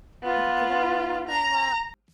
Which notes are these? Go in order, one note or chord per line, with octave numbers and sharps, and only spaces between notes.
B3 F4
A#5